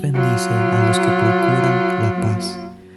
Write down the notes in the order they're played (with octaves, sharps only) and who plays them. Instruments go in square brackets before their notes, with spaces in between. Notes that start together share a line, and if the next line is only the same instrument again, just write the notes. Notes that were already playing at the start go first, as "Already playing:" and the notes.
[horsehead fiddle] F#3 F4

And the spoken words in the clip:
bendice a los que procuran la paz,